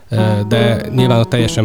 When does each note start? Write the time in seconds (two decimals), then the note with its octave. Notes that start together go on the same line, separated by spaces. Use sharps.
0.18 F#3
0.52 A3
0.57 G#3
0.98 F#3
1.39 E3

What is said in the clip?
de nyilván a teljesen